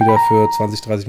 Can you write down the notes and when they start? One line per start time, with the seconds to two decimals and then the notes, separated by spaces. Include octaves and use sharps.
0.01 G5
0.09 B5
0.16 A#5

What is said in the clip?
wieder für 20, 30